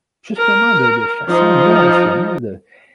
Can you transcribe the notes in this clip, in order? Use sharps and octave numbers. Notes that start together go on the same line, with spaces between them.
A#4
F3 D#4